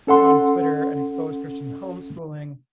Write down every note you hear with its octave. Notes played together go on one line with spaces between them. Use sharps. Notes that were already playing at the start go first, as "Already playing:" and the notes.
C#4 A4 F#5 C6